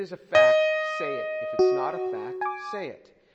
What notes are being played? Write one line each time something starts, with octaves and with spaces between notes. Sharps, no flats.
D#5
F#4
G#5 D6